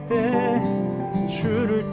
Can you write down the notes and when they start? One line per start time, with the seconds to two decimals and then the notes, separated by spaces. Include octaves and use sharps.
0.10 B2 C6
0.33 G3 A5
0.55 C3
0.77 F3
0.99 G3 G5
1.22 E3
1.44 D3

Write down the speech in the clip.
때 주를